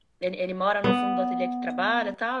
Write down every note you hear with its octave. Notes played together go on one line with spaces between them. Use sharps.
B3